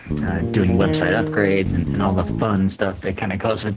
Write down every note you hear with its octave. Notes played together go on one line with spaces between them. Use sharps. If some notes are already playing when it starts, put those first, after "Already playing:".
D2
G2
A#2
A#2
D#3
F#1
C#2
G#3
A1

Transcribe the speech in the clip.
uh, doing website upgrades and, and all the fun stuff that kind of goes with